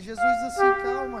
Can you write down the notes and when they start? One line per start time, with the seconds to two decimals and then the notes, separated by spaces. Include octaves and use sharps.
0.19 F5
0.59 G4